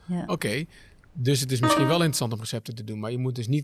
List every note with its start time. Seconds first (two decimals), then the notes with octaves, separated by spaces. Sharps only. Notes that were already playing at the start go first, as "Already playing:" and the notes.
1.63 D#4
1.70 D5
1.77 D#4